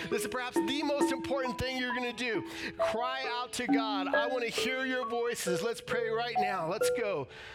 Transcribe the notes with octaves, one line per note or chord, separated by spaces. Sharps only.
G#4
E4
E4
B5
B5
E4
E5
A4
C#4
D5
A4
C#6
B4
B4
F#5
B4